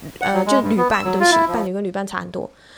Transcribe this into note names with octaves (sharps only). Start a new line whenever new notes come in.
F#5
F#3
G#3
G2
B3
E6
F#3
F4
E4
F3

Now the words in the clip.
呃，就是旅伴。对不起，伴侣跟旅伴差很多。